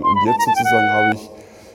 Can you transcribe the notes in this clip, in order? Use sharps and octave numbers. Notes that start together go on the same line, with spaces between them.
C6
B5
A5
A#5
A5
G5
F#5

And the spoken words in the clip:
Und jetzt sozusagen habe ich